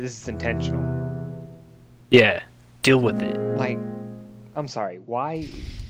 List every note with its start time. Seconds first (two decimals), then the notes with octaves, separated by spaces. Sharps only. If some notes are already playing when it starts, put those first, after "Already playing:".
0.23 E2 C3 E3
2.96 A#2 G#3 C4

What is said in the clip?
this is intentional. yeah. Deal with it. Like, I'm sorry, why?